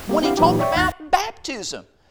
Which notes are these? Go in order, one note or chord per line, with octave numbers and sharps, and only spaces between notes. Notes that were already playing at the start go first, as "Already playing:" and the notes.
G3 A#3 G4
C4 D4 E4 G4 F5 F#5
A#2 E3 F#3 D#4 G4
C#5 D5 E5 G5 C#6
G#1 D#2 D#4 F#6 A6 A#6